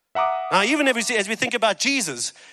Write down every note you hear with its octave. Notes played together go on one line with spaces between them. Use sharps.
E5 F#5 A#5 D6 D#6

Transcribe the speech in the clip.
Now, even as we think about Jesus,